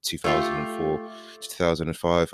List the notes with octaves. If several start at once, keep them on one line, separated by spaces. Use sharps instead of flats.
A3 F4 G4